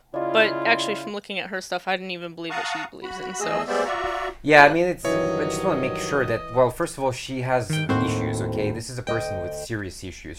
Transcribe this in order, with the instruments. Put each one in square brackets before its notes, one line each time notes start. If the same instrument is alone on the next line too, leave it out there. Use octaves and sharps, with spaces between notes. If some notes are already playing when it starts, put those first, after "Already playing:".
[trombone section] C#3 E4 F4 [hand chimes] D5 D#5
[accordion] F5 F#5 A5 A#5 C#6 D#6
F#4 B5
E2 A3 G#4 D#5 E6
G3 G#3 B3 C5 D5 E5
F4 F#4 D5 E5 A#5 C#6
G#2 D4 F4 B4 F#6
[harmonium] G2 D#3 F#3 [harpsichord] E3 [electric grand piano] C#5 [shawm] D#5
[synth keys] D#3 G5
[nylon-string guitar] D#2 A2 [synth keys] C4 F#4 C5
[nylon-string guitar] D2 D#5 [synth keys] G5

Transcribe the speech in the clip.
But actually, from looking at her stuff, I didn't even believe what she believes in. So. Yeah, I mean, it's. I just want to make sure that, well, first of all, she has issues. Okay, this is a person with serious issues.